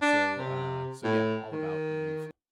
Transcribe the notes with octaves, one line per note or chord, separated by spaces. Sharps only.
D4
C3
A2
D#3